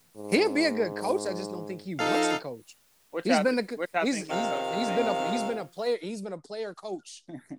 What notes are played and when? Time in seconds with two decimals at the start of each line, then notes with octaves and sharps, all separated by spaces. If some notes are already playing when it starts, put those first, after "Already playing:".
0.16 G#2
1.99 F3 D#4 A4 F5
4.29 C3 D#3 F3 F5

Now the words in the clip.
He'll be a good coach. I just don't think he wants to coach. What He's y'all been a what y'all he's he's, coaching he's team been a to- he's been a player he's been a player coach